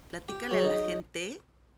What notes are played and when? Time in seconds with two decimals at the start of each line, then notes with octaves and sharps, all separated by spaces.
0.29 G4
0.51 F#3 G#4
0.65 D#4